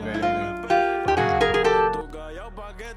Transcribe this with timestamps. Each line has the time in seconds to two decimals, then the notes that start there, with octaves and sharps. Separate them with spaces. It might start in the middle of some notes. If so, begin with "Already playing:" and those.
Already playing: F#2 D3 F#3
0.14 E4
0.22 F4
0.70 F4 G4
1.08 G4
1.17 C#3 F#3 A#3 F#4 G#4
1.41 G#4 A#4
1.54 G#4
1.64 G4 A4